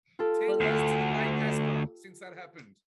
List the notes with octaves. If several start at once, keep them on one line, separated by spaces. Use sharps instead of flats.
F4 G4 A4
D2